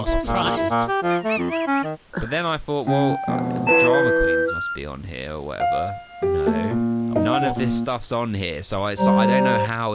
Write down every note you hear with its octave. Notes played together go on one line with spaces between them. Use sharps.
E4
A#2
A#2
E4
A#2
G4
F3
A3
F2
E4
C#4
D#3
C#3 G5
F2 B2
E4 B4 A5 E7
G6
F6
F5
G4
A3
A#2
D#4
F#5
A#2
G3 C5 A#5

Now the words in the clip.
possible? surprised. But then I thought, well, uh, drama queens must be on here or whatever. No, none what- of this stuff's on here, so I so I don't know how